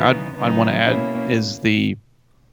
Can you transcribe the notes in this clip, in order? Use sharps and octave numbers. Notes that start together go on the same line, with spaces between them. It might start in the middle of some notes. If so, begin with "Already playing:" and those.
Already playing: C#3 E3 B3 D#4
C#3 F#3 B3 D#4
B2 A#3 C#4 E4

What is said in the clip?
I'd I'd want to add is the